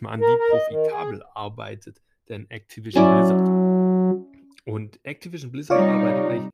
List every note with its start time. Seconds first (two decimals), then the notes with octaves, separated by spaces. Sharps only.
0.21 A#4
0.39 A#4
0.52 D#5
0.70 D#3
0.91 G#4
2.95 F#3 C#4 E4 D5
5.70 C3 G3 D#4 F4 C#5 D5